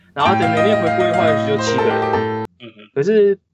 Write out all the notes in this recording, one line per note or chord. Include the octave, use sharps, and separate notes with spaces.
A5
A2 G5
F5
D#5
D#5
F5
D#5
F5
A2
D#5
C5
A#4
A4
G4
G4
A2 A4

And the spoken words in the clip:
然后等年内回归的话，也许就七个人。嗯哼，可是。